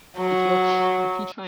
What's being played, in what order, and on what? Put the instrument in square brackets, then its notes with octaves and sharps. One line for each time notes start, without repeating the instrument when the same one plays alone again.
[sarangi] F#3